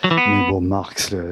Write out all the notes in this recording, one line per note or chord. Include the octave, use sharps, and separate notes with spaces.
F#3
E3
B3